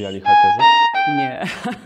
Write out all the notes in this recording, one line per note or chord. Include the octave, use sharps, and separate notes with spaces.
G#5
A#5
G5